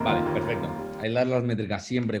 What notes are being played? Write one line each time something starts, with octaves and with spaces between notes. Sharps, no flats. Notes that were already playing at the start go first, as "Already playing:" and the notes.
Already playing: F1 D#2 A#3
D#3 F4
D#2
D#2
D#2
G3